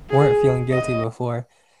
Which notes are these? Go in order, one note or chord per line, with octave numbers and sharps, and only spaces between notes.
G#4
D#5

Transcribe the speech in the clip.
weren't feeling guilty before.